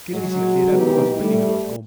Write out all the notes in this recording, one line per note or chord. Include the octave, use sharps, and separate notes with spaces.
F#3 G#3
C3 D#3 E3 B3 D#4 G4
G3 A3